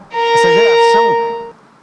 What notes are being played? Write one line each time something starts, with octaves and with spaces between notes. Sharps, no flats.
A#4 A#5